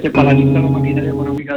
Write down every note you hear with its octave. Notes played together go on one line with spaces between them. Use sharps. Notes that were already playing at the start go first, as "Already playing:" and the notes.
F1 C#3 D#7